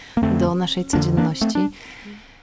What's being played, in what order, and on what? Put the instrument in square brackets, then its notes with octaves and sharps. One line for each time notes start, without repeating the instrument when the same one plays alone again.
[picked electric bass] A#3
F2 D3 A3 C4
F2 D3 A#3 D4
A#3 D4
A3 C4
D4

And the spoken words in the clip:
do naszej codzienności,